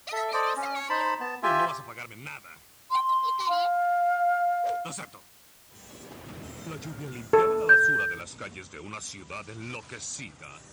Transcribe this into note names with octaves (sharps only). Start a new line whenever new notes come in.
A4 E5
A4 C5 D5 D#5
C#4
D#4 C5 A5 B5
B3 A5
F4 G4 E5 G#5
C6
F5
A4
G6